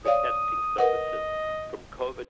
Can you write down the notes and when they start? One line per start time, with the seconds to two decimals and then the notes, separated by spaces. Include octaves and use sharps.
0.05 C#5 D5 F5 D#6
0.78 A#4 B4 D#5 F#5